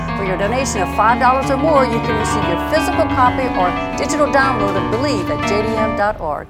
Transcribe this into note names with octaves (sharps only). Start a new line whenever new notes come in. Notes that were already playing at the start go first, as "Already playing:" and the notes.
Already playing: E2
A#3 C#5
E2
B2
A#3
C#4 C#5
C#4
A#3 A#4
C#4
D3
D3
B4
A#3 A#4
D3
G2 G4 A#4
F#4
G2 D4
F#3 E4
F#3
C#4 G4
G2
G2
F#3
B3
C#5
F#3
D5
D4 E5
B3
D4
B3
B2 D5
D4
A#2
D4
D4
D4
A#3 D5 E5
A#3
A#3 D5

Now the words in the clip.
For your donation of $5 or more, you can receive your physical copy or digital download of Believe at jdm.org.